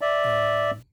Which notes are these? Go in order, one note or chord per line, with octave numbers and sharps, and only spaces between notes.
D5 E5